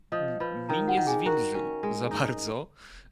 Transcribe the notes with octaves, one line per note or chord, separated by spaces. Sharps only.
F3 D#5 D#6
F3 B4 B5
D#3 A#4 A#5
F#4 F#5
D#3
G#4 G#5
F#4 A#4 A#5
C#4
G#3
D#4